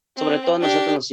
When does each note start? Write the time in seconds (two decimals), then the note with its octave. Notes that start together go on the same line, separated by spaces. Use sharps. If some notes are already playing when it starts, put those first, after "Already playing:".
0.17 C4
0.60 D4 G4